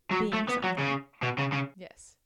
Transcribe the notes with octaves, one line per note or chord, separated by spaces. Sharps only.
F#3
A3
B3
F#3
C#3
B2
C#3
C#3